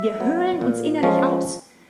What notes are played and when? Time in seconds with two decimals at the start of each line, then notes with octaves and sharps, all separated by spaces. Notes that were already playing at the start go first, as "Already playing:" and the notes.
Already playing: E5
0.20 F#3 B3
0.61 A#2
1.03 F3 G#3 C#4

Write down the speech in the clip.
Wir höhlen uns innerlich aus,